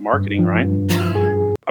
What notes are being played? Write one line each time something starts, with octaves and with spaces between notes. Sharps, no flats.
G2
F3
G2
F3
G2 G#4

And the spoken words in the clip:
marketing, right? I